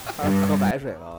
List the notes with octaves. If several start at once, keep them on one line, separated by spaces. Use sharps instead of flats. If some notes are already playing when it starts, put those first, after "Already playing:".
G2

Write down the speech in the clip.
还是喝白水吧？